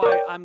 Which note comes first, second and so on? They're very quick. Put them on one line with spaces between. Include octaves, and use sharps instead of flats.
A#4 D5 C#5 G5